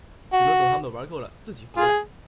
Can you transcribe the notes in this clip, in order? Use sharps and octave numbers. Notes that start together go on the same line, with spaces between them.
F#4
F4 G#4